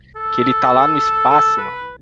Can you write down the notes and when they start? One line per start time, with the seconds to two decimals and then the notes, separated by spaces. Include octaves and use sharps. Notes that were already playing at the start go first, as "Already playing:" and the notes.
0.16 A4
1.30 A4
1.58 B4